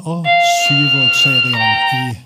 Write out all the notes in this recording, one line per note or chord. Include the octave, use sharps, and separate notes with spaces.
F5
F6
G5 A#5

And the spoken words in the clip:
av syverseriene i